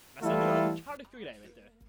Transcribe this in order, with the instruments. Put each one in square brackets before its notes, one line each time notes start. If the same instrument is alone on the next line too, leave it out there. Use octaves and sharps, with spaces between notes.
[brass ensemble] E3 G3 A3 E4 F4 A4